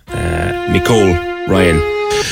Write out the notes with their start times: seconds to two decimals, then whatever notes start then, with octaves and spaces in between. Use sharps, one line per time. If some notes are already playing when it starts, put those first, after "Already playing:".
0.09 F4
1.54 G#4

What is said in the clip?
Uh, Nicole Ryan,